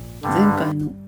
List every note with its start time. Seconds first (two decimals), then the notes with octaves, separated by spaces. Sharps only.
0.23 G2 D3 G3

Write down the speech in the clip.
前回の